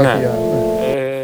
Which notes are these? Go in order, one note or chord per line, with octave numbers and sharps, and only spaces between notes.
A#2 F3 A3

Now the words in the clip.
Ναι. όχι για- ναι. Ε,